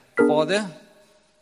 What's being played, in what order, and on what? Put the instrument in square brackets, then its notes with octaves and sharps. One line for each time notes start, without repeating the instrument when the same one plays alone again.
[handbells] B3 D4 G#4 A#4 F6 B6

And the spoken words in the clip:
Father,